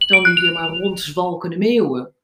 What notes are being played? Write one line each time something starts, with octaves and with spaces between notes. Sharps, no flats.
F#7
D7
F#6
F7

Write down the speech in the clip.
dan die er maar rondzwalkende meeuwen.